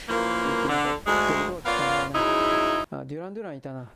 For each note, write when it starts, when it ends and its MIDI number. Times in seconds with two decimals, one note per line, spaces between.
0.08 0.67 42
0.08 0.67 52
0.08 0.67 53
0.08 0.67 58
0.69 0.92 50
1.07 1.46 38
1.07 1.46 56
1.65 2.04 59
1.65 2.04 61
1.65 2.04 65
1.65 2.04 70
1.65 2.04 74
1.65 2.04 77
2.14 2.82 44
2.14 2.82 49
2.14 2.82 54
2.14 2.82 63
2.14 2.82 64